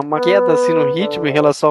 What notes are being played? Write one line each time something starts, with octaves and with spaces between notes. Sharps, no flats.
B3
D3
C3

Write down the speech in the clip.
uma queda assim no ritmo em relação